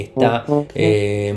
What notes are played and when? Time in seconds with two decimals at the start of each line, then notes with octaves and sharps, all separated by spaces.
0.17 C3
0.48 D3
0.80 E3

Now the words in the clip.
está eh,